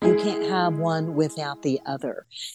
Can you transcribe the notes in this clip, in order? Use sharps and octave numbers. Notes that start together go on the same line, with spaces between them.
G#3 E4 G#4